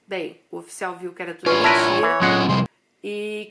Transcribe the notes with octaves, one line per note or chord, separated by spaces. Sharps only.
C#4 D4 F4 B4 C#5
E4 A#4 B4 A5
E3
F#3 G#3 C#4 F4 F#5
C3 F3 G3 C6